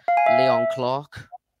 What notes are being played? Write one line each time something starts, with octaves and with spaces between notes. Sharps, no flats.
F5
G#5
E5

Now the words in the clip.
Leon Clarke,